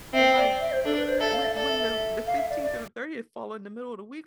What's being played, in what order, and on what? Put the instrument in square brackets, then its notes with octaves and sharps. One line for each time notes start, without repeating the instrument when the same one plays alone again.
[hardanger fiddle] C4 [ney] E5
[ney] D5
E5
C5
[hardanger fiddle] D4 [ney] A4
[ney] B4
C5
[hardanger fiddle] A4 [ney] E5
[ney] F5
E5
[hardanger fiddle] A4 [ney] D5
[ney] E5
E5
E5
F5
E5
D5
D5